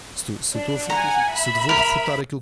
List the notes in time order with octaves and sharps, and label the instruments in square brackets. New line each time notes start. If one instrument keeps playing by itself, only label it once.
[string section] D4
[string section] F#5 G#5 [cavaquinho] A#5
[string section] E5 B5
[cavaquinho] A#4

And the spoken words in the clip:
se, tu, se eu estou se eu te vou refutar aquilo